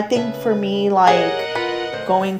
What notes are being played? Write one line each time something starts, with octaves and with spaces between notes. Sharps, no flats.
C#3 B4 E5 A5
G4 G#4 A#4 C#5 D#5 F#5
F4 B4
D2 C5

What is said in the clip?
think for me, like going